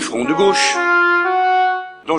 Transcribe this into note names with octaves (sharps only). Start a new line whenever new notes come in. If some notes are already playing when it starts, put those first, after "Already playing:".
C#4
F4
F#4